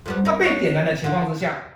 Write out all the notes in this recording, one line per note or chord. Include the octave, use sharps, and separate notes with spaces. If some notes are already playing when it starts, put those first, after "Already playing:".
F2 G3 B3
D#4 A#4
D4 C#5
D3 F4